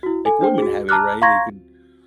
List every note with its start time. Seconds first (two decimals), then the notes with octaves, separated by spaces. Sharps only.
0.03 E4 F#4
0.26 A4 G#5
0.41 D4 C5 G5
0.58 F#4 G#4
0.89 A5 A#5 D6 F6 F#6
1.22 F5 A#5 C6 C#6 G#6 A#6